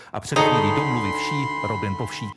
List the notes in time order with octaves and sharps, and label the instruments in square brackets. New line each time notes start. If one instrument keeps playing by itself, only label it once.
[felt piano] D2 [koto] D#4 [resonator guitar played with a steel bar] G#4 A4 C#5 [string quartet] B5 C6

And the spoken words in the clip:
a před chvílí domluvy vší Robin Povšík,